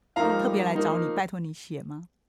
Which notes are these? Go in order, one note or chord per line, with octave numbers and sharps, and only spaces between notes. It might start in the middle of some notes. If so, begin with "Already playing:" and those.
F3 A#3 D#4 F5 A#5
F3 A#3 D#4